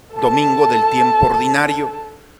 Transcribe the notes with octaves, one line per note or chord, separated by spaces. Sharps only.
A4 A5